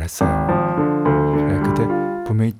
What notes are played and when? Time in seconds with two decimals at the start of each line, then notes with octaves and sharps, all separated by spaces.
0.21 G#1
0.49 F3
0.77 D3
1.05 D2
1.33 D3
1.61 G3
1.90 F4